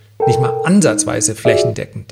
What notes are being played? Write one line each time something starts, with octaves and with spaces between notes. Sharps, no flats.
A4 A#4 G5
D#4
F4 F#4 G#4 D5 E5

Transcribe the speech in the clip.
nicht mal ansatzweise flächendeckend.